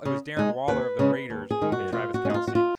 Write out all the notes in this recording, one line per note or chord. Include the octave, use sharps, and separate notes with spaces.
C#3
G#3 D#4
D#2 B4
C#3 G#3 C#4
D#2
G#4
D#3 G#3 D#4
F#4
B2 F4
F#4
G#3 C#4
D#4
F4
F#4
F4